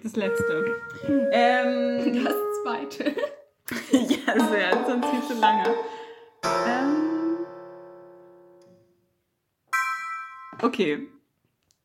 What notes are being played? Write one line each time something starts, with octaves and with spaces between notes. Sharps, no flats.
A#4
C#5
G#4
D#4
B3
D4
A5
A#4
C#3 F3 E4 G4 A4 A#4
C6 E6 G6 B6 D7